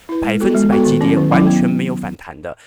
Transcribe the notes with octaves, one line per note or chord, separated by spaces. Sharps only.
E4 B4
G#3
B3 F#4 A4
G#3
B3 F#4 A4
D#3
F#3 C#4 E4
D#3
F#3 C#4 E4
B3